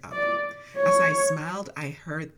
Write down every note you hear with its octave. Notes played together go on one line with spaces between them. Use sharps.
D5
C#5